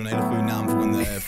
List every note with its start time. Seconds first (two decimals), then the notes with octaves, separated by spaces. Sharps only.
0.12 A2 F#3 B3 E4
0.67 A2 F#3 B3 E4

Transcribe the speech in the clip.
een hele goede naam voor een, eh,